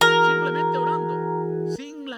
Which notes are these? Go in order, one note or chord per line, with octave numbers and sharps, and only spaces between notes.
E3 F#4 G#4 A#4 A#5